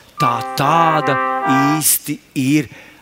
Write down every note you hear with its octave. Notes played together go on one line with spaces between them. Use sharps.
C4 G4 D6
C4 E4 G4
C4 G4
A#3 E4 G4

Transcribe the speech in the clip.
tā tāda īsti ir